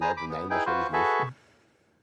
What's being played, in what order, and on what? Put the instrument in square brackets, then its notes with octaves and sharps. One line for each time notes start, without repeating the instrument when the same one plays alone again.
[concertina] G#4 B4 C5 G#5 A#5 D#6
B5 D6
B3
D#4 E4 G#4 B4 G5
F4 F#4 B4 C5
F#4 G#4 A4 B4 E5